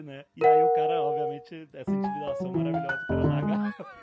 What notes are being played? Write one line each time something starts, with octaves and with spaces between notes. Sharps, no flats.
A#4 F#5
G3
G#5
C#5
F#3
E3
F5
F#6
F1
D3
G#3